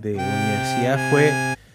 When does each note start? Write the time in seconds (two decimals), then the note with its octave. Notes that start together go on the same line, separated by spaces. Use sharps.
0.17 C3 G5
0.96 G#5